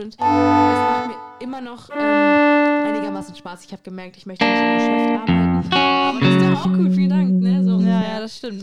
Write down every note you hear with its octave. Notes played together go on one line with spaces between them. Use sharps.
G2 B3 A4 A5
D4
A#3 D4
F2
C#4 F#4
C#3 F#3
F#3